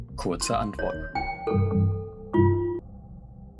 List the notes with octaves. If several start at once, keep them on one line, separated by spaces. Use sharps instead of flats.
C6
C#5
G5
A4
F4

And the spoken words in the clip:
kurze Antworten.